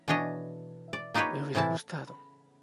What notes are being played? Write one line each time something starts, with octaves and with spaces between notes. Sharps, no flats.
B2 E3 D4 C#5 D#5
D5
A#3 D#4 F4 G4 B4 C#5
A2 C3 E3 E4 A5